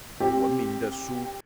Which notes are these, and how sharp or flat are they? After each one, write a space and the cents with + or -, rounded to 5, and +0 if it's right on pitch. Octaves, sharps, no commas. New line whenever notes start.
C4 +20 G4 +0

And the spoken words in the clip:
文明的书，